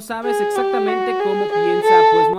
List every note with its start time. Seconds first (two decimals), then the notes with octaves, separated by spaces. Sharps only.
0.24 G#4
0.56 G4
0.88 F#4
1.20 G#4
1.52 G#4
1.84 A4